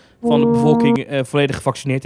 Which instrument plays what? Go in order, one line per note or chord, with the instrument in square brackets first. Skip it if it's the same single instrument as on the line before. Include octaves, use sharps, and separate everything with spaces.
[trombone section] D#2 D#3 A#3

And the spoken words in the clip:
van de bevolking eh, volledig gevaccineerd.